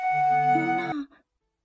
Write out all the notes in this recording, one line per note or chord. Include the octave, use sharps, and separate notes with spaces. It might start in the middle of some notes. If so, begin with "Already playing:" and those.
Already playing: F#5
D3
B3
F#3
D3